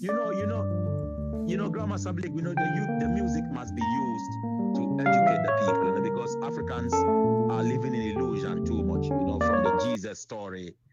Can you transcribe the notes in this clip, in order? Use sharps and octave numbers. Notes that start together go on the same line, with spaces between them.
C#4 D5
F3
G2
G2
F3
D3
D2
D2
A3
E3
D4
G2
G3
E3
D4
C#3
F3 G5
D3
A#3
D2
A#3
E3
D4
F2
A#3 A#5
G3
C#4
A2
A#3
G3
C#4
C#3
G3 F5
E3
E5
A2
A2 C#5
C#4 A#4
G3
C#3
C#3
A#3
E3
F2
F2
C#4 A4
A3
A#2
A#2
F3
C#3
A3
E2
F3 G4
C#3
A3
E2
G3
D3
C#4
E2
A#3 D5
F3 C#5
A#4
D4
C#5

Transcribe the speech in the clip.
You know, you know, you know, Grandma Sablik, we know the the music must be used to educate the people, know, because Africans are living in illusion too much, you know, from the Jesus story